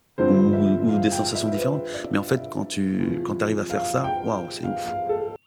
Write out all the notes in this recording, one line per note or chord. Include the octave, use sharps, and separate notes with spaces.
G2 D3 F3 C4 C5
E5
F5
G5
E5
B4
C5
D5
E5
E2 C3 F3
F5
G5
F5
F5
A4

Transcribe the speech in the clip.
ou, des sensations différentes. Mais en fait, quand tu quand arrives à faire ça, waouh, c'est ouf.